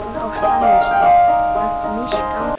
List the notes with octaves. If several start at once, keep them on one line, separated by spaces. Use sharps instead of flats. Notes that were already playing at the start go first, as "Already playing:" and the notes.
Already playing: G#3
D#4
G#5
G#3 D#5 G5
D5 F5
D#4
F5
G5
G#3 D5 F5
D#4
G#3
D#4
G#3 C5 D#5
D4